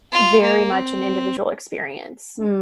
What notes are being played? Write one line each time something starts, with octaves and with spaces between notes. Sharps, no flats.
F4
A#3
C4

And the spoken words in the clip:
very much an individual experience mm.